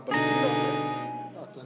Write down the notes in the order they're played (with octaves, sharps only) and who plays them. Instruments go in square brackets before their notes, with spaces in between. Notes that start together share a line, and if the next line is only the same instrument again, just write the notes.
[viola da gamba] B2 D4 D#4 [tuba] D3 [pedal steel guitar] G#4 A#5 [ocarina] G#5